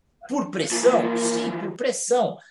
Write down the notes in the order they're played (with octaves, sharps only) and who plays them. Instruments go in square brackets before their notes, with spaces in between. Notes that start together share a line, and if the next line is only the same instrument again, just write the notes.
[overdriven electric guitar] E3 F3 [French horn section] A#3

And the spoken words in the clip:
Por pressão? Sim, por pressão.